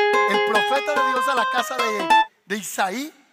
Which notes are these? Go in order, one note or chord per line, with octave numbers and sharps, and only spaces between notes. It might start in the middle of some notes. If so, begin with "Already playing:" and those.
Already playing: G#4
C5
G#4
G#4 G#5
G#4
C5
C5
C5
D#5
C5 E5
E4
A5